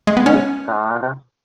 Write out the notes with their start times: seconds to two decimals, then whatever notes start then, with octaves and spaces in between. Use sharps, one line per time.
0.07 G#3
0.17 B3
0.26 C#4